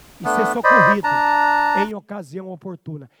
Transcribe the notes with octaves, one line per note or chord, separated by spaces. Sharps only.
A3 B3 D4
C5 D5 D#5 B5
D4 A5 A#5